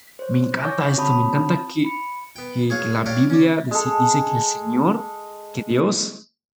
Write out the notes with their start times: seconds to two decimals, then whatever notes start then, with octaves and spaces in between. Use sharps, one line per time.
0.19 C5 C#5
0.63 C#5 G#5 C#6 D6 G6 A#6
0.97 C4 F#4 C#5 A5 B5 D#6
1.85 B5 C#7
2.36 B3 G5
2.70 G#4 C#5 F5 F#5
3.06 G4 C#5 D5 F5 F#5
3.30 C#4 D5
3.71 G#3 A4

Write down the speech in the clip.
Me encanta esto, me encanta que que, la Biblia dice que el Señor, que Dios,